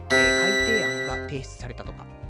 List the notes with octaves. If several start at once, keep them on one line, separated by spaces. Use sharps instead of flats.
C3 B6